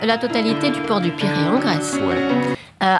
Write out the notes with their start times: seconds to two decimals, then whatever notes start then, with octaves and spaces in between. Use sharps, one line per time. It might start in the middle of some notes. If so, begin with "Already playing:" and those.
Already playing: A#2
0.12 A#3
0.29 D4 E4
0.48 D3
0.66 A#3
0.84 A#3
1.03 D3
1.20 D3 D4
1.38 G4
1.57 F#3
1.75 F#3
1.92 F#3 C#4
2.11 F#4
2.17 C#4
2.29 C#3 B3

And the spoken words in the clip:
la totalité du port du Pirée en Grèce. Ouais. Euh,